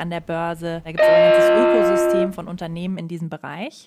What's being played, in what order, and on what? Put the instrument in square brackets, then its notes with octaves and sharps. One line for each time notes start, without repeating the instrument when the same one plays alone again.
[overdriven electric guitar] F4 D#5